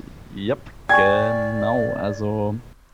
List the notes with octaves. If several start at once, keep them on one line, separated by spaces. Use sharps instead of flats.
D5 G5 G#5 C#6 G#6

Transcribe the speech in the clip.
Ja, genau. Also,